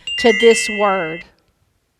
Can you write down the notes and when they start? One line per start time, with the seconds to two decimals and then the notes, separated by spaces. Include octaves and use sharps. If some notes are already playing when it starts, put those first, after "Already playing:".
0.07 F7
0.18 B6
0.29 C7
0.40 G7
0.51 E7